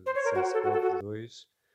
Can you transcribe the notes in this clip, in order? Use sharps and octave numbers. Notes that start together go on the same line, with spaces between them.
C5
C#5
A#4
F#4
A4
F#4
A4
F#4